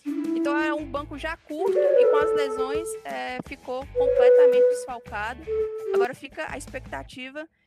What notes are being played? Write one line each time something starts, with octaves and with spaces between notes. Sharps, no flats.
D4
E4
G4
F#4
D5
C#5
B4
A4
B4
C#5
B4
A4
G4